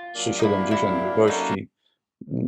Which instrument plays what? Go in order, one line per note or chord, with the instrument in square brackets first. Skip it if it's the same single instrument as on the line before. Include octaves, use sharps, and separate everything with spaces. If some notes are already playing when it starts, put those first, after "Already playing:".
Already playing: [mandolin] F4
[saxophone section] F#3 A#3 D4 G4 A#4
[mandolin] D#4
E4
E4
[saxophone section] F#3 A#3 C#4 F#4 A4 [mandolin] D#4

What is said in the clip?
3,70 długości.